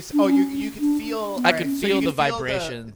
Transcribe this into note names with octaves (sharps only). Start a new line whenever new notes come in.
D4
C#4
D4
B3
C#4
C#4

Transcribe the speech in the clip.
s- Oh, you you could feel. I all could so you feel the vibration.